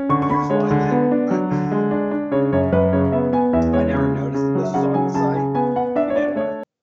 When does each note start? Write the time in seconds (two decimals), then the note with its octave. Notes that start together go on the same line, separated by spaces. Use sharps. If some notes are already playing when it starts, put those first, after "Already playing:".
Already playing: C#4
0.09 D3 C#6
0.22 C#6
0.30 D3 B5
0.50 G#3 C#5
0.71 D3
0.91 B3
1.11 D4
1.30 F#3
1.51 D3
1.71 G#3
1.91 D4
2.11 D4
2.31 C#3 C#5
2.52 F#2 C#5
2.72 F#2 B4
2.93 C#3 C#5
3.12 B3 E5
3.32 B3 G#5
3.53 E2 E5
3.73 G#3 C#5
3.93 C#3
4.14 C#3
4.34 C#3
4.55 F#3
4.63 E5
4.74 C#3 F#5
4.94 F#3 G#5
5.14 C#3 A5
5.35 C#3 G#5
5.55 B3 G#5
5.75 B3 F#5
5.96 D4 E5
6.10 C#5
6.15 D4 D5
6.35 A3 C#5